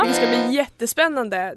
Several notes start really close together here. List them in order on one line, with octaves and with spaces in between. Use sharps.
F3 B3 D#4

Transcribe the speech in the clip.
Vilket ska bli jättespännande.